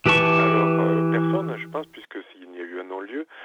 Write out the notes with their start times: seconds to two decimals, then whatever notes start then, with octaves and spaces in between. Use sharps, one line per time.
0.06 E3 G4 B4 A5 C#6